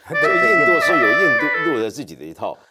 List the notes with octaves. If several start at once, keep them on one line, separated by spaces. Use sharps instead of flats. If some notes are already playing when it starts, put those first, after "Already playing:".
D5
E5
D5
E5
D5
B4
A4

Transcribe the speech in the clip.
就印度是有印度路的自己的一套。